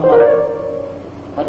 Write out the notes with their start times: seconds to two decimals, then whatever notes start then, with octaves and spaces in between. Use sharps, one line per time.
0.04 C5
0.12 A#4
0.20 D5
0.28 C#5